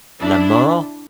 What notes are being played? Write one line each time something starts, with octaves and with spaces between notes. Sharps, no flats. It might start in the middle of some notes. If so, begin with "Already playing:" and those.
D4 E4